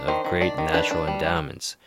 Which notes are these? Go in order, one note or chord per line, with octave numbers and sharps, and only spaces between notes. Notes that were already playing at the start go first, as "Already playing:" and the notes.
Already playing: D4
D#3 C5
D#3
D4 D5
D#3
D4 B4
D4
G3
G3